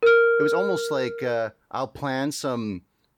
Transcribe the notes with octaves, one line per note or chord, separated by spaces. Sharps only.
A#4 F6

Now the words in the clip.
it was almost like uh, i'll plan some